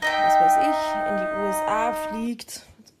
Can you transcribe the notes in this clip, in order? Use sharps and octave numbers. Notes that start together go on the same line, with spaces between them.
D#4 D#5 E5 G5